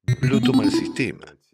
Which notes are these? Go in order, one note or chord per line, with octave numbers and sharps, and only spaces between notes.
B2
C3
A3
B3
C4
D4
E4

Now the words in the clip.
lo toma el sistema.